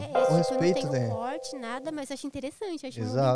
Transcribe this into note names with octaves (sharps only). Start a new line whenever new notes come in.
B4 C5 D#5 F5 G5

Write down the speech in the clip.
É, é, o tipo, respeito eu não tem. tenho corte, nada, mas acho interessante, acho Exato.